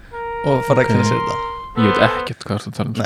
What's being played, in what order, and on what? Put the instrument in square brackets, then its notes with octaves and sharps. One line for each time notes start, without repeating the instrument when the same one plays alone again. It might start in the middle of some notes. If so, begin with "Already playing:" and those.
[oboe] A#4
[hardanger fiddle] C6
[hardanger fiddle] B3 C5 [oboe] A4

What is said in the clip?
og farið Ok. að kynna sér þetta ég veit ekkert hvað það tala um sko.